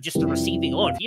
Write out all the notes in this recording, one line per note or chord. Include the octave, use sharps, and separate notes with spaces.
F2 C3 E3 G3 C4
B2 F5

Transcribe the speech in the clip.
just the receiving alone. If he